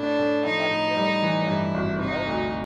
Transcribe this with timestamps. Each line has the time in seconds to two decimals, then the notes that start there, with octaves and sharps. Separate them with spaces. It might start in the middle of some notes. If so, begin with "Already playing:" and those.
Already playing: A2 D4
0.19 A2
0.45 F3 D#4
0.71 A2
0.96 G3
1.23 E3
1.48 G2 E4
1.74 G#1
2.00 C3 D#4
2.25 D2